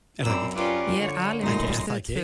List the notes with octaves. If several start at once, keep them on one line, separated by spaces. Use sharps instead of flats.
F#2 C4 D5 A#5 B5 E6
C#4 F4 G4 A#4 B4 D5
D3 C#5
F#2 A#2 A3 D#4 C6 A#6